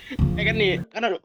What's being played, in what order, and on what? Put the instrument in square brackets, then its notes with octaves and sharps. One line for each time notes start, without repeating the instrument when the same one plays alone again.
[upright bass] C#3 F3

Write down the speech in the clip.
Eh kan nih, kan